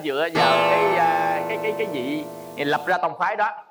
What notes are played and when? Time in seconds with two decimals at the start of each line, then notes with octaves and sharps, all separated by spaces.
0.35 E2 A#2 A3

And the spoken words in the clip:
dựa vào cái à, cái cái cái vị lập ra tông phái đó.